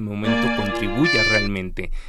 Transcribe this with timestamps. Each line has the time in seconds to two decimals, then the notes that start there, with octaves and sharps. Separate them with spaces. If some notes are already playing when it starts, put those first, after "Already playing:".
0.24 A#3 D5 G#5
0.68 F4
1.04 D5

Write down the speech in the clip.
momento contribuya realmente.